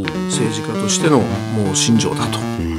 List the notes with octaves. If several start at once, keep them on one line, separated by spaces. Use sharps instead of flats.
D#3
F#3
D3
D#3
G3
F#3
D#3
D3
A#2
G2
A2
D3
D3
D3
A#2
A2
A#2